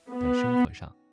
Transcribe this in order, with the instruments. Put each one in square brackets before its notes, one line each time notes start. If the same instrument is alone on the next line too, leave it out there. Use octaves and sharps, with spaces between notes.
[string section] B3